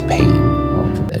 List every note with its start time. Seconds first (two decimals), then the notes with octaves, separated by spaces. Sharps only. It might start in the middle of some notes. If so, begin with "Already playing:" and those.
Already playing: C#2 B2 G#3 E4 E5
0.19 C#2 B2 G#3 D4 D5
0.71 G#2 F#3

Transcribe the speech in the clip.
pain involved with that